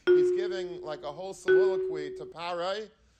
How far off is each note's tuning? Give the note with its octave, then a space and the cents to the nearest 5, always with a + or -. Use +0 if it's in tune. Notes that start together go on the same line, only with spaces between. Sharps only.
F#4 -45
F#4 +20